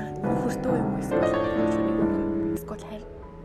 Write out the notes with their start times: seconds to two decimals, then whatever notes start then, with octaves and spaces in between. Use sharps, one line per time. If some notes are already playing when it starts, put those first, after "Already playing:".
0.24 C2 C3 D#3 B4
0.68 C2 C3 D#3
1.11 A2 F3 A3 D4 C5
1.23 D#5
1.34 C#5
1.44 D5
1.55 A2 F3 A3 D4
1.99 G2 E3 G#3